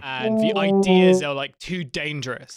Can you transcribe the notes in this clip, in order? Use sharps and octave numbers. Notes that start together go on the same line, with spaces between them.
A3
G3
F#3